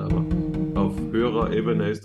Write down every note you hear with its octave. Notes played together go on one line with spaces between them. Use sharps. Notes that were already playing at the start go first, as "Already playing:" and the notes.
Already playing: D#3
E3
F3
F#3
G3
A#3
D#3 A3
F3 A3
E3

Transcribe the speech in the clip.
aber auf höherer Ebene ist